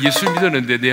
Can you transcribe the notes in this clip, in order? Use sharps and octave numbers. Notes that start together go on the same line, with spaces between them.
E5
D#5
B4
F4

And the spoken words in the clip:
예수를 믿었는데 내